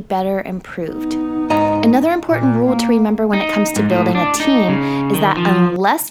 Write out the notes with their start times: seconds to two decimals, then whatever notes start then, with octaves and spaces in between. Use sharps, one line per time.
0.85 B3 D#4
1.50 G#2 D#5 A#5
2.30 A#2
2.66 A#3
3.33 D#4
3.76 G#2
3.90 A2
4.15 D4
4.40 D#4
4.69 C#3
5.14 D#3
5.37 F3